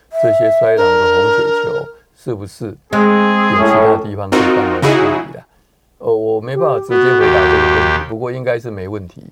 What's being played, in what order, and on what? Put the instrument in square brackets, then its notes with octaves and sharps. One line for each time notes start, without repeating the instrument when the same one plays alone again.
[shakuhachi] E5
[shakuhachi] D4 [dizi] A#4
[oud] G#3 [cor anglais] C4 [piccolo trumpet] G#4
[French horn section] A2 [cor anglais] C#4
[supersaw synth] C4 D#4 F4 F#4 A#4
C#3 D#4 E4 F#4 G#4
[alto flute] G4
[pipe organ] B3 [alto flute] F#4
[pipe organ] D#2 G4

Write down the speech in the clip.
这些衰老的红血球是不是有其他地方可以帮忙处理了？呃，我没办法直接回答这个问题，不过应该是没问题。